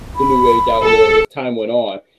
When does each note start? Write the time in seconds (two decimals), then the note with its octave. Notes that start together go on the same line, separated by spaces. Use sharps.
0.16 B5
0.84 A4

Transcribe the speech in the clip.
the New Age Outlaws as time went on